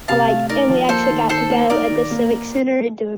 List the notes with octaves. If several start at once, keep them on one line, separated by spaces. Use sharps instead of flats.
C3 F5 A5
A3
D#4 A#4 D5
F3
A#3 A4 C5
D#3
D#3 A4 C5
A#3
D#4 A#4 D5
D#3
A#3
A#3